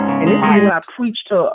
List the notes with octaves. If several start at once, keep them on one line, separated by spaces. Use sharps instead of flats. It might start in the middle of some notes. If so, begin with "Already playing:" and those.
Already playing: G#2 C#4
C#3
G#3
G#3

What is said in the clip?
And this right. is what I preach to.